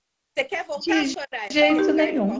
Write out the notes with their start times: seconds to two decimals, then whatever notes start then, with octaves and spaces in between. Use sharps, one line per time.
1.62 G5
1.70 D#4
1.79 G4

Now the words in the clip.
Você quer voltar, De Soraya? De jeito nenhum.